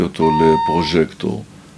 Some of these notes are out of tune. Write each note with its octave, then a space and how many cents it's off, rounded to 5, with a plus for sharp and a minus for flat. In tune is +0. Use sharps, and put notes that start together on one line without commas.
A#5 -25